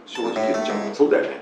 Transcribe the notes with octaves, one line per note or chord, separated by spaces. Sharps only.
A5
A2
A3
G#2